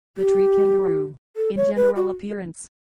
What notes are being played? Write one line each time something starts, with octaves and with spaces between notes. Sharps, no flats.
G4
A4
C#5
B4
F#4